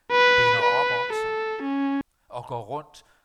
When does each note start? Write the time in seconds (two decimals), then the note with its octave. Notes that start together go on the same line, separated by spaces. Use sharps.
0.12 B4
0.62 B4
1.13 A4
1.64 C#4